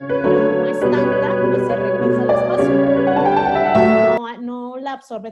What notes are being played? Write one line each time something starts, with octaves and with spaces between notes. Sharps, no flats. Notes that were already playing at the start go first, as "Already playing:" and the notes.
Already playing: C#3 C#5
B4
D3 F#3 A3 C#5
B2 G3 B4
C#5
B4
B2 G3
C#5
B2 A3
D5
C#3 G3 C#5
C#5
B4
F#5
D3 G3 A5
G5
A5
F#5
E5
F#5
A2 F#3 A3 E5